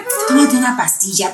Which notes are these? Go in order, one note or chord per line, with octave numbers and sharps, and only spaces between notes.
B4
C#5
G#4
A4
D5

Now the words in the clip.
tómate una pastilla.